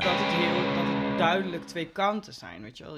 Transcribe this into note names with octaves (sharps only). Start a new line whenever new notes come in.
G#3 C#4 B4 C#5 G5